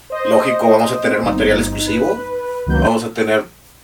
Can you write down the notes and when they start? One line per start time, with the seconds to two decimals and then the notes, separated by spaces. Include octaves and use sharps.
0.10 C5 D#5
1.03 C4
1.23 G1 D#4
1.87 B4
2.66 C#2 D#3 F#3 A#3 G6